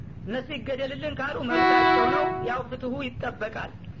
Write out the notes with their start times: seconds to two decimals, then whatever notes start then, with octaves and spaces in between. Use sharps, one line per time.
1.51 E4 F#4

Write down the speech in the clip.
እነሱ ይገደልልን ካሉ መብታቸው ነው ያው ፍትሁ ይጠበቃል።